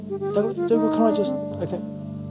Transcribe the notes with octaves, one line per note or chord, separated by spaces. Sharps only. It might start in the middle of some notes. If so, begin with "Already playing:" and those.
G4
G4
G#4
G4
F4
D#4
C4